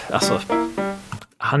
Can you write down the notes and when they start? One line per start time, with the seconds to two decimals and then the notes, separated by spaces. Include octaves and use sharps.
0.22 G3
0.50 A#3 E4
0.78 G3